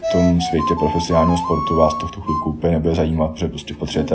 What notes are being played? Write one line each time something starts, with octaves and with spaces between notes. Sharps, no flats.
E5
F#5
C6
A5
C#6
C6
G#5
A5
C6
C#6
C6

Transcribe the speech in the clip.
tom světě profesionálního sportu vás to v tu chvilku úplně nebude zajímat, protože prostě potřebujete,